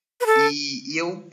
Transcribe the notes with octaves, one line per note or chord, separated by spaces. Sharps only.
B4
A4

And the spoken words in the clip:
E, e eu